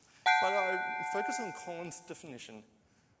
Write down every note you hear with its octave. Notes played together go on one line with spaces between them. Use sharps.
F#5 A5 F#6 G6 C7 D7